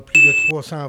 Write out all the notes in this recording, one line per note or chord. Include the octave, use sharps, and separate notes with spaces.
E7